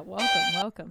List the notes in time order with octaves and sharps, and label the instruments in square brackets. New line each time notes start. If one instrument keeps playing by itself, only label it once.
[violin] G5